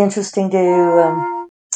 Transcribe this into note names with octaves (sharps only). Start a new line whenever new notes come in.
F4 F5 A#5